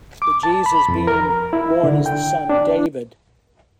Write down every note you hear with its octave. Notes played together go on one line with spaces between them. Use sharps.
D6
A5
B5
F2
A#4
E4
D3
G5
D4